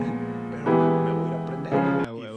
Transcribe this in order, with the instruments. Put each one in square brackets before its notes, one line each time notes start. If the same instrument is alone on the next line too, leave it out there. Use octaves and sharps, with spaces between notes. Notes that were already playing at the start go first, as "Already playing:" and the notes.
Already playing: [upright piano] A#2 F3 G#3 B3
E3 G#3 B3 E4 G4
C#3 F3 G#3